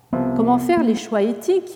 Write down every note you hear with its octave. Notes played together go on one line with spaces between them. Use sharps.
C2 C3 F3 B3
A#3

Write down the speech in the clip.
comment faire les choix éthiques?